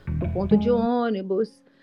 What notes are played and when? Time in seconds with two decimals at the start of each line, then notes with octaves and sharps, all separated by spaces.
0.07 D#1
0.24 E1
0.51 G#3